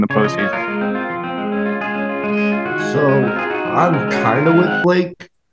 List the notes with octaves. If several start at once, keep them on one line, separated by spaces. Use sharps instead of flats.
C#3 C#5
F3 D#5
A#3 C#5
F4 A#4
G#3
C4
F4
F3
C4
G#3
C#4
F4
G#3 G#4
C#4
F4
G#3
C#4
F4
D#3 F#4
G#3
C#4
G#3
C4 A#4
F4 G#4
D#4 F#4
F3
C4
G#3 A#4
C#4
F#4
F4
D#3 A#4
F5
G#3
F5
C4 F#5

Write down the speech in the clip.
the postseason. So I'm kind of with Blake